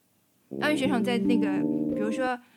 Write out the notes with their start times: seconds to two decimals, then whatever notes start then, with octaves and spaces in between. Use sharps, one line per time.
0.52 C#2
0.84 C3 G3 E4
1.25 D4
1.56 D#2
1.89 D#4 C5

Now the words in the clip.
奥运选手在那个比如说